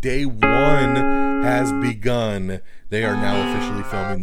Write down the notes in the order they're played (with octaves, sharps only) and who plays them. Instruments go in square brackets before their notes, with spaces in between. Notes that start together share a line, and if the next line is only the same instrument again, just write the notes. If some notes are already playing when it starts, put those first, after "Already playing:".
[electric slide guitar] C#4 G#4
[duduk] B3 [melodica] A4 G#5
[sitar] C3
[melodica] G4 F5